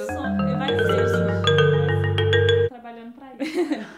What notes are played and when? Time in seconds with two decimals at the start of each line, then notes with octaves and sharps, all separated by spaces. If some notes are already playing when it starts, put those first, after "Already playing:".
Already playing: C5
0.09 F2
0.24 G3
0.39 D#3
0.54 F2
0.68 G2 A#4
0.79 A4
0.84 F3 G4
0.98 G2 A#4
1.13 F3
1.29 G2
1.44 D3 A#4
1.58 D3 A4
1.74 G2
1.89 G2
2.04 G2
2.18 G2 A4
2.33 G2 A#4
2.49 A#4